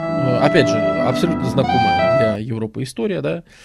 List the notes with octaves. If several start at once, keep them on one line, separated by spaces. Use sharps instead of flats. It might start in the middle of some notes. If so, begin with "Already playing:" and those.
Already playing: E3 E5
G2
G3
G2
G2
G3
G3
B3
D3
F2
F2
F2
F#5
F3 G5
F2
F3 E5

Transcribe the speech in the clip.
опять же, абсолютно знакомая для Европы история, да,